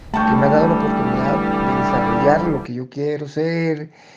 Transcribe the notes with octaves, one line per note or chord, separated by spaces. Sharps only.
D3 E3 G3 A3 G5 A5 C#6 G6